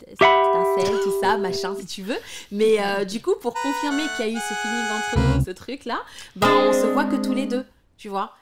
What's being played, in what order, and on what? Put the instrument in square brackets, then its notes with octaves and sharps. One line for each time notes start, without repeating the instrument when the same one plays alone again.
[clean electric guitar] G4 E5 F#5 B5
[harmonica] B4 A#5
A3 F#5
G#4 F#5
[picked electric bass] C#2 C3 [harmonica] A#3 B4
[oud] G#3 C4 D4